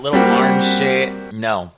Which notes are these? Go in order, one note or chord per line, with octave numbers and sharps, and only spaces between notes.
G3 A#3 C4 F#4 G4